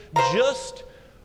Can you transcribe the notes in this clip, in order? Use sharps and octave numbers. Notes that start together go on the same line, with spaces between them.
B4 C5 F5 A#5